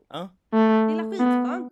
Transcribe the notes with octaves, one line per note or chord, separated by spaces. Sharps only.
A3
B3